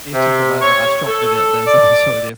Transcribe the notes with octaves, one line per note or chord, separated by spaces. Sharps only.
C3
C#5
A4
D5